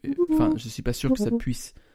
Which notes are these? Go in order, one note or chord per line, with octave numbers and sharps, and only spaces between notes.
C#4
F4
D#4
C4
G#3
A#3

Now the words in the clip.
enfin, je suis pas sûr que ça puisse